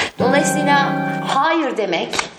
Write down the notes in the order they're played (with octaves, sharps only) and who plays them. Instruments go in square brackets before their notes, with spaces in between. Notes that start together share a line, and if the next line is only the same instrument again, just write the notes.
[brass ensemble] D#3 C#4 G5 [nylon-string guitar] F#3 G3 C5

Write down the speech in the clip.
Dolayısıyla hayır demek,